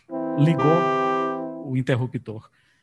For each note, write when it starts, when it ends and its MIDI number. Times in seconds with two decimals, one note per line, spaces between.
0.12 1.79 52
0.12 1.79 60
0.12 1.79 64
0.59 1.43 67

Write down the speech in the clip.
ligou o interruptor,